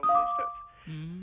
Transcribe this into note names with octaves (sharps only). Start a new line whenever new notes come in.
D#6
F5
D6